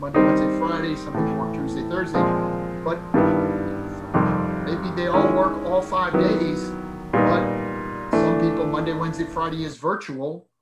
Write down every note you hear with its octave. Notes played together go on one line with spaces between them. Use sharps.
D#3 G3 C4 D#4
A2 E3 A3
A#2 F3 G#3 C4
G2 D#3 G3 B3 E4
F2 C3 D#3 G3
D#3 G#3 C#4 E4
D#3 F#3 B3 E4
A#2 G3 B3 D#4
E3 A3 D4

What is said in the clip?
Monday, Wednesday, Friday, some people work Tuesday, Thursday, but you know, some people maybe they all work all five days, but some people Monday, Wednesday, Friday is virtual.